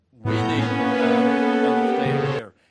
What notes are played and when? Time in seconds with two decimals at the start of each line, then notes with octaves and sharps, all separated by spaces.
0.25 A2 B3 A#5 G6
0.58 A#3 C#4 B4
1.17 A4
1.63 A#3 G4
2.06 C#3 A4 C5 C#5